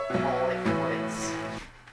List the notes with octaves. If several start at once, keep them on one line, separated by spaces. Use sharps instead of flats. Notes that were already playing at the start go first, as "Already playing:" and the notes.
Already playing: C#5 E5
B1 B2
A2 E3